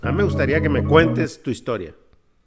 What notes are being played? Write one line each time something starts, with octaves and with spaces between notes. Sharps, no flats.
F2 C#3 G#3 D#4 F5
C#5
F2 C#3 G#3 D#4 B4
B4
C#5
B2 A#3 D#4 C#5